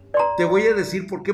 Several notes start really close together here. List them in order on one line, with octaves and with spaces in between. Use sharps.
D5 C6 A#5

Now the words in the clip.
Te voy a decir por qué.